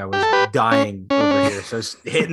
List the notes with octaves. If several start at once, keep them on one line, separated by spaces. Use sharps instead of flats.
G4
A4
G4 B4
C#4
C#4
D4
C#4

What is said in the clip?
I was dying over here. So hitting